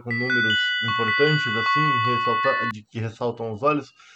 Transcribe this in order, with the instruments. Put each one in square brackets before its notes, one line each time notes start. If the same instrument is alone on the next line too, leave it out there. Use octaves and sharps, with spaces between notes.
[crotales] B6
F#6
F#7
F#7
C#6
B6
F#7
F#6
C#6
C#6
C#6
C#6
A6